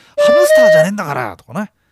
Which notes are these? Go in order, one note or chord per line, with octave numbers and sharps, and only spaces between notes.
D5
D#5